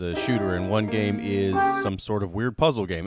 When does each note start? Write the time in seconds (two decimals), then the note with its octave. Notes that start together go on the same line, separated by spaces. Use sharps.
0.13 D#4 E4 G4
0.88 A#3
1.53 C#3 G4 C#6